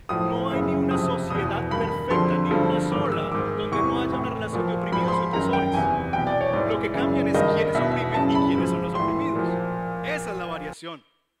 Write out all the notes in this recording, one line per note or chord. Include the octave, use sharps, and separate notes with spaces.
A2 F3 D#6
F#2 C#3 E3
F2 C3 F3 D#6
E2 B2 D#6
G2 D#3 B5
F2 D3 F3 C6
G2 D3 F3
G#2 D#3 D6
E6
G#2 D#3 D6
E2 C3 E3 C#6
A2 E3
A#2 F3
G#2 F3 B5
C6
B5
F#2 D#3 A#5
G5
E2 C3 E3 G#5
E2 B2 G5
D5
C#5
G#2 E3 D5
F#2 C#3 E3
G2 D#3 D#5
E2 B2 E5
F#2 C#3 E3 A5
B5
G#2 F3
A2 E3 C6
A#2 F3